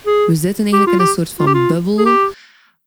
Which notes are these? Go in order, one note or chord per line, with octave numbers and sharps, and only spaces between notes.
G#4
G4
F4
G4
F4
G4
F4
G#4
G4